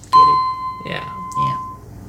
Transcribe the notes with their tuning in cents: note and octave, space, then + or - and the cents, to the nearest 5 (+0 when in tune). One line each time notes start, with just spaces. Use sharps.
C6 -25